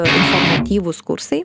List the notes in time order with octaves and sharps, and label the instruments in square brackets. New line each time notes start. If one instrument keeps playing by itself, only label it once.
[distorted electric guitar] D2 C#3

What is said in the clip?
informatyvūs kursai.